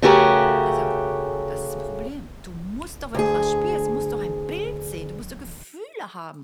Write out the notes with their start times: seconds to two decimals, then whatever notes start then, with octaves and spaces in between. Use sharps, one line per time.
0.02 C#3 A3 C#4 F#4 G4 A#4
3.14 D2 G#4